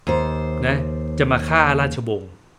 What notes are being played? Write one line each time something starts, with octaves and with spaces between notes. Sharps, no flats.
D#2 C5